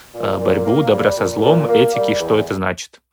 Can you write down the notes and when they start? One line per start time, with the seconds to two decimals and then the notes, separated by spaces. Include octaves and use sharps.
0.13 A#2
0.39 A#2
0.65 A#3
0.90 G3
1.16 A#2
1.42 A#2
1.68 A#3
1.94 G3
2.19 E2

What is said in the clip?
э, борьбу добра со злом, этики, что это значит.